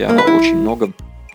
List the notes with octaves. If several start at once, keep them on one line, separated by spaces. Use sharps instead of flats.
A#3
B4
E4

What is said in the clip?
очень много